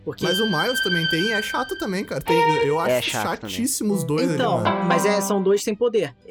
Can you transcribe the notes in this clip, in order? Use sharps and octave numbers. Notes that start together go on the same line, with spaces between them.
G6
A#4
E3
F3
F3 G3 E4
C4